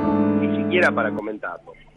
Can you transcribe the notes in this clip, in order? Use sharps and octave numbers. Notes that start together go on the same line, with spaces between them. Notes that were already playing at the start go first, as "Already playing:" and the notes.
Already playing: G#2 E3 A3 D4